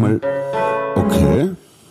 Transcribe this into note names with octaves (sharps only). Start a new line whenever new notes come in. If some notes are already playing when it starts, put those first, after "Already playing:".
C#3
A3 B4
F#3 G#3 C#4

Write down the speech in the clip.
mal, okay.